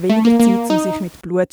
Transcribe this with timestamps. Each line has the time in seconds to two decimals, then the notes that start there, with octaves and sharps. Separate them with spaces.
0.09 A3
0.25 A#3
0.40 A#3
0.70 D#4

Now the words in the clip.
weniger Zeit, um sich mit Blut